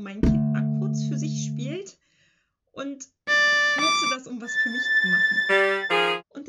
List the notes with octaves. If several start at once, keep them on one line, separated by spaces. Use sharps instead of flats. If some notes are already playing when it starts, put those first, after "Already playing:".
D3 A3
D5
D6
A6
G3
D#3 F3 G#4